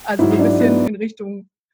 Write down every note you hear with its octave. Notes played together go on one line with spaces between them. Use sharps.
G#2 F#3 E4
D4
B3